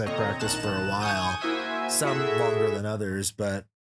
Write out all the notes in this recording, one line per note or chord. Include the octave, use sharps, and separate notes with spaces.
A#2 D3 C4 C#5 D#5 A#5
A#1 D#3 A5 F#6 E7
G#5 C#6 D#6 G6 D#7
A#3 E4 F#4 C5 E5 G#5
E4 F#4 G#4 A4 E5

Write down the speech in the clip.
I've practiced for a while, some longer than others, but